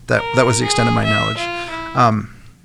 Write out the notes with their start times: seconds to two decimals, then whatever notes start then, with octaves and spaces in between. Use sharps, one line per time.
0.16 A#4
0.63 G#4
1.05 E5
1.37 F4
1.70 E4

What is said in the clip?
That, that was the extent of my knowledge. Um,